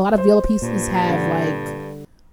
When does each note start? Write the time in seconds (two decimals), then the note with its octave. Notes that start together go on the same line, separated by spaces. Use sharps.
0.18 C5
0.62 G2 A#2
1.04 D3 G3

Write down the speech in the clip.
lot of viola pieces have like